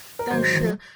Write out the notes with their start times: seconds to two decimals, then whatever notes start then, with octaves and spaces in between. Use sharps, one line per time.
0.19 A#4
0.31 G#2 D#3 F#3 C5